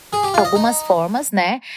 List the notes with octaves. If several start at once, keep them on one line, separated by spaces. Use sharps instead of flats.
G#4
G4
F4
D#5
D#4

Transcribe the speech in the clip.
algumas formas, né,